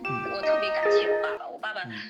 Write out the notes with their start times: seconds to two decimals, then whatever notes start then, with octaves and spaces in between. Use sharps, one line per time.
0.05 G4 E7
0.43 D#4 D#5
0.83 G#4 A6